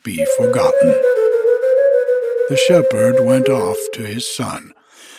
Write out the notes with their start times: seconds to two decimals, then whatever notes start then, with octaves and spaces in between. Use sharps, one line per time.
0.18 C#5
0.26 C5
0.41 B4
0.56 C5
0.71 C#5
0.86 C5
1.02 B4
1.16 A4
1.32 A#4
1.46 B4
1.61 C5
1.76 C#5
1.92 B4
2.07 B4
2.22 A#4
2.37 B4
2.52 C5
2.67 C5
2.82 C5
2.97 C5
3.12 C5
3.28 C5
3.43 G#4
3.58 A4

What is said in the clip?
be forgotten. The shepherd went off to his son,